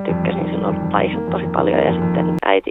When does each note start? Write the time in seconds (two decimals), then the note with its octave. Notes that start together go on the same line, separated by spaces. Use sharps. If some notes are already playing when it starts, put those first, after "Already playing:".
Already playing: G3
0.09 F2
0.24 F2
0.39 D#3
0.54 G3
0.69 F2
0.83 F2
0.98 D#3
1.13 A#3
1.27 F2
1.43 F2
1.58 D#3
1.73 A#3
1.87 F2
2.02 F2
2.16 D#3